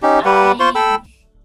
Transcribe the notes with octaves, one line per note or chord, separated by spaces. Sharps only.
C#4 D#4 G4
G3 G4 B4 F#5
F4 C5 C6 C#6
A4 G5 B5 E6